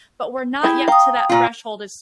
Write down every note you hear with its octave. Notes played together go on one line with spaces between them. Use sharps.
E4 G4 G#4
F5 G5 A#5 D#6
A#2 F4